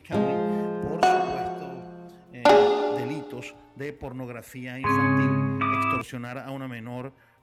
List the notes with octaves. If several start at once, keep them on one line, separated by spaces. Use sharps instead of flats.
F3 G#3
F#4
D4 G#4
G#2 C#3 G#3 C4 C#5
E4 D6 D#6